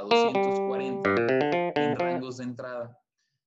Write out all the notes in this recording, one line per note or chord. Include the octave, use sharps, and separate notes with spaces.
A#3
G3
G2
A#2
C3
D3
F3
D3
F3